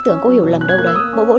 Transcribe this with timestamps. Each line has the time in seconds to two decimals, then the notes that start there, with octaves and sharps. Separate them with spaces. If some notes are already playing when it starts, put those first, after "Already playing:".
Already playing: E6
0.09 C#4
0.26 F#3
0.44 B2
0.61 C#4 F#6
0.69 G#6
0.78 A#3 F#6
0.87 E6
0.95 A#3 D#6
1.13 C#4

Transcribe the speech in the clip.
tưởng cô hiểu lầm đâu đấy Vỗ vỗ